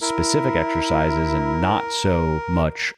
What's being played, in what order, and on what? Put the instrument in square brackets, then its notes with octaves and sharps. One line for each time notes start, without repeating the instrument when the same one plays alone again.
[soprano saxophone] E4 [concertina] A#4